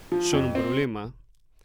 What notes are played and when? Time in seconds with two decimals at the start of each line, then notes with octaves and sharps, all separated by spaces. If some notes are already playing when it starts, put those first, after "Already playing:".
0.12 F3
0.33 F2
0.55 C4